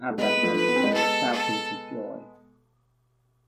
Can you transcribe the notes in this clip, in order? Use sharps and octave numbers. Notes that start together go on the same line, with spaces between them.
A3
G#3 B3 B4
F3 A3
B4
B3
C4
G#3 B3
A4
A4